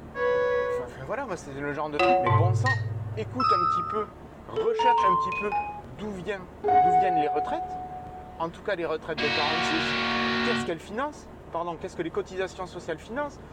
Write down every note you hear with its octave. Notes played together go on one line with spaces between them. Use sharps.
B4 C#5
F4 C#5 F#5
G#2 B2
A#6
D#6 E6
A4
A#5
C6
D#7
G#5
G#4 F#5
A#3 F#4